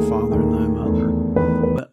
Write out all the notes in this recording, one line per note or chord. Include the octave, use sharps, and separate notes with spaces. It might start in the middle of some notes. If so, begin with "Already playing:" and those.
Already playing: D#2 D#3 A3 G#4
D#2 D#3 A3
E2 D#3 A3
E2 D#3 A3 B4
B4